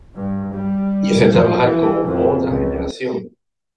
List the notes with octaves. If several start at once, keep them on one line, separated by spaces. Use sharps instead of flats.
G2
G3
F3
E3
F2
C#2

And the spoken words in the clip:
Y ese es trabajar con otra generación